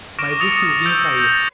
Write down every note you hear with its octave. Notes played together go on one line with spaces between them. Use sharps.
C#6 D6 F6 A#6 D7 E7
D6 D#6 A6 C#7 F7
E6 G6 A#6 D7
G6 A6